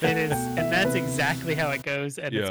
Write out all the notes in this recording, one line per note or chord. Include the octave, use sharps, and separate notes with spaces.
A3 F#5
B2 G5
E3 E5
C3 B4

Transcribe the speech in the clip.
is, and that's exactly how it goes, and Yeah.